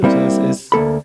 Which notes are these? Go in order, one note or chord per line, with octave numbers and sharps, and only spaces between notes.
G3 A#3 C4 E4
D2 A#3 A4 B5